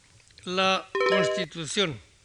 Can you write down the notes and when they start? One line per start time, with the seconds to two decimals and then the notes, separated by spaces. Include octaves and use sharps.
0.95 G4
1.00 B4
1.06 G4
1.12 D#5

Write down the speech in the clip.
la constitución